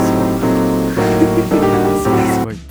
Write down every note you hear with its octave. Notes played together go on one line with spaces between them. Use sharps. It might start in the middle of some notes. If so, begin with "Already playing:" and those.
Already playing: A2 F#3 C4 D#4 G4
A#2 F#3 A3 C4 D#4
A2 F#3 A#3 D#4 F#4
D3 G3 A#3 D#4 A4
G4
F#4
G4
A2 F#3 C4 G4
F#4
F#4